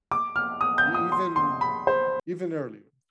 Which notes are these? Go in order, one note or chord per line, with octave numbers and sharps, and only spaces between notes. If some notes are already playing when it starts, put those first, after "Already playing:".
D6
F6
D#6
G6
D#6
C6
C6
B5
C5